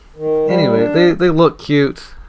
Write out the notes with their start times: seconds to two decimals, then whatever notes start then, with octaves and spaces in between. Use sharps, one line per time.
0.16 D#3
0.46 G3
0.73 D4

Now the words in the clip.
Anyway, they they look cute.